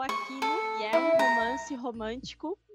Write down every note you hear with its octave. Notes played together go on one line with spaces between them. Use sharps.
C#6
A4
E4
A#5